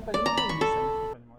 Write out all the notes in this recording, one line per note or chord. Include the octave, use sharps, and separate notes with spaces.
D5
A#5
B5
C#6
A4